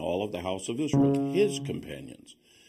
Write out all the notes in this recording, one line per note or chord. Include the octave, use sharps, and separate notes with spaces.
C#3